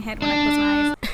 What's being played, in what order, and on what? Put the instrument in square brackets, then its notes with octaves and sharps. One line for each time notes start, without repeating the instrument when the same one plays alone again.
[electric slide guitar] D4